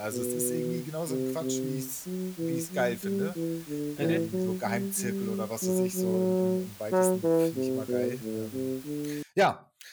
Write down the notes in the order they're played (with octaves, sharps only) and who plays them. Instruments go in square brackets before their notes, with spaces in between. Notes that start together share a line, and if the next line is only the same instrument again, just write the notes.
[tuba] B2
C3
C3
F#3
E3
F#3
G3
E3
D3
E3
F#3
G3
G3
F#3
F#3
F#3
E3
C3
B2
A2
C3
D3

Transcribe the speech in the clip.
Also es ist irgendwie genauso ein Quatsch, wie ich es wie ich's geil finde. Mhm. Ähm, so Geheimzirkel oder was weiß ich, so in, im, im weitesten finde ich immer geil. Ähm, ja,